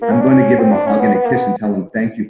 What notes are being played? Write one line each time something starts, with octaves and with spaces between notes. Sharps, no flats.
A#3
C#4
D4
C#4
C4
D4
C#4
B3
B3
A#3
B3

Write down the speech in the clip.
I'm going to give him a hug and a kiss and tell him thank you